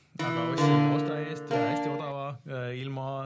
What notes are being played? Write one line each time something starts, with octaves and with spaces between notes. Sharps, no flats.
E3
D3 A#3
A#3 D4